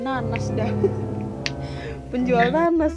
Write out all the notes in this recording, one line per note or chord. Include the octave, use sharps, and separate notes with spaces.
C#2 G#2 B2
C2 A#2 C#3
E3 F#3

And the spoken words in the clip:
nanas dah penjual nanas